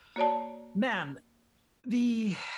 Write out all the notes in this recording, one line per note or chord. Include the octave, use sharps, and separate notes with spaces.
A#3 F#4 C#5 D5 A5